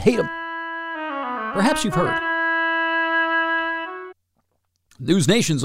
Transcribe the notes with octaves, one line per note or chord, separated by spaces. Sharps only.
E4
D#4
C#4
B3
A3
C#4
D#4
F#4
E4
E4
F#4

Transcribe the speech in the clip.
hate them. Perhaps you've heard. NewsNation's